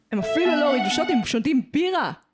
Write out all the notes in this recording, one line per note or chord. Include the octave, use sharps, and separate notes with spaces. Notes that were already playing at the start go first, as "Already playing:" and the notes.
A4 E5
B3
D4 F#5
B3